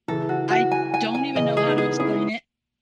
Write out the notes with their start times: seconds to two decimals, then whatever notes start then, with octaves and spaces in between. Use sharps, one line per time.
0.08 C#3 E3 A4
0.29 F#4
0.50 F#4
0.72 G#5
0.94 G#5
1.15 G#5
1.35 C#3 E3 D#5
1.57 G#4
1.67 B3 D#4
1.78 G#4
1.99 C#4 E4 G#4